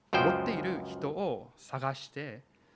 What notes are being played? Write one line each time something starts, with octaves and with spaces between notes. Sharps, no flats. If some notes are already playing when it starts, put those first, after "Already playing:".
C#2 F#2 F3 C5 G5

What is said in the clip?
持っている人を探して